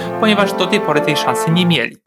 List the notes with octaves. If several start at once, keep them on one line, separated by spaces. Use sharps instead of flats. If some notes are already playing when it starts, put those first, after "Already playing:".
Already playing: A#2 F3 A3 C4
G3 A3 C4 G4 D5
F3 A3 A#3 D4 A4 D5
A#2 F3 A#3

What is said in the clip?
ponieważ do tej pory tej szansy nie mieli.